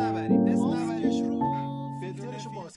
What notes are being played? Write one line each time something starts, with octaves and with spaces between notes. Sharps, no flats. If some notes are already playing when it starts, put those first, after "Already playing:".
Already playing: A2 G5
G3 A#3 C#4
E3
A#3 C#4
C#3 A5